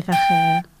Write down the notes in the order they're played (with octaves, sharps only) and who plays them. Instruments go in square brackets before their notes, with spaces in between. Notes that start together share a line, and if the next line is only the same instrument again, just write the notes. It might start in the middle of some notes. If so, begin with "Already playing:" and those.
[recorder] G5